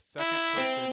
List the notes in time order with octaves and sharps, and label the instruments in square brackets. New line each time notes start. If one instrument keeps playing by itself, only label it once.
[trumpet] E4
[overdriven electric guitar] C4